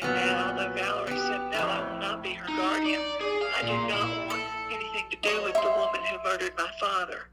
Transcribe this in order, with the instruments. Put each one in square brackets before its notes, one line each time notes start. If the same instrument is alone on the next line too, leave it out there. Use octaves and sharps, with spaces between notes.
[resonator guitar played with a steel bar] A#2 F#3 B3
B3 G4
F2 A2
[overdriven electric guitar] D#4
D5
G#4
F5
A#2
E4
[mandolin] A4
[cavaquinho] C#5 D#5
E5 C6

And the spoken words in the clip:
in that, although Valerie said, no, I will not be her guardian. I do not want anything to do with the woman who murdered my father.